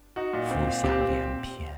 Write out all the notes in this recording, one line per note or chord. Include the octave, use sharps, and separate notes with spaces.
D#4 F#4
A#2
C4
A#2
C4 G4
C4